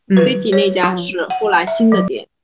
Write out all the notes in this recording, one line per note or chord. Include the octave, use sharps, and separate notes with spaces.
B4
C#5
F#5
E5
F#3